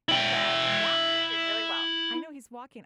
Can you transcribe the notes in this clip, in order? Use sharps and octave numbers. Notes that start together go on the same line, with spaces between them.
E4 G5